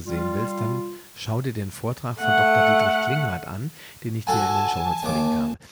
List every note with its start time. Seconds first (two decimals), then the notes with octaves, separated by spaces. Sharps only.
0.06 G3 F4
2.21 A3 F#5
4.27 F#4 A4 F#5 G#5 A5
5.03 D#2 D6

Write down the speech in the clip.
sehen willst, dann schau dir den Vortrag von Dr. Dietrich Klinghardt an, den ich dir in den Shownotes verlinkt habe.